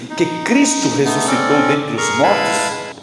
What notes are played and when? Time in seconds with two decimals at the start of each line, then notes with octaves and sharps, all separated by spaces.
0.10 D#4
1.05 A3 B3 D#4
1.27 C4 C#4 A4 D5
1.98 G#4 A#4 A#5 C#6
2.23 G#3 E4 B4 F5 A5 B5